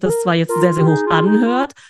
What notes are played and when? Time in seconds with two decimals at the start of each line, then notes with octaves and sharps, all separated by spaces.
0.05 G#4
0.10 A#4
0.49 F4 A#4
0.78 G4
0.87 D#4 G#4
1.06 F4
1.26 D#4
1.46 F4